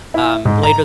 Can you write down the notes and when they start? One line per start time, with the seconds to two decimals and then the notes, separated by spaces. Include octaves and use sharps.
0.14 E4
0.45 G#2
0.63 A#5